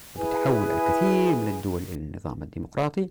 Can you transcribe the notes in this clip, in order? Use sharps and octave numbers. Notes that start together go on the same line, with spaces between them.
E4 G#4 B4 G#5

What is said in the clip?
وبتحول الكثير من الدول إلى النظام الديمقراطي